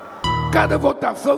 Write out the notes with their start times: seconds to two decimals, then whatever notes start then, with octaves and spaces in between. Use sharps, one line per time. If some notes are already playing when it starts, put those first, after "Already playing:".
0.24 D#2 A#2 B5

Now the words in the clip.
Cada votação